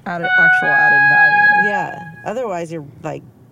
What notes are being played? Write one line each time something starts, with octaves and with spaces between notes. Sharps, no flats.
F#5
G#5